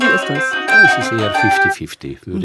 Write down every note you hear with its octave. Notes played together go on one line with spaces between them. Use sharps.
C4 C#5
D#4 F#4
C4
D#4 F#4
C4 G5
D#4 F#4
C4
D#4 F#4
D4 G5
G4